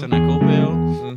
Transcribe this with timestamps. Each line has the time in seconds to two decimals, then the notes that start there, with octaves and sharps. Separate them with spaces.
0.12 E2 G#4
0.41 C#3 F#3 A3
0.68 E2